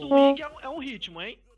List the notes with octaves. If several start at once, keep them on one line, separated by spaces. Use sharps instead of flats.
C#4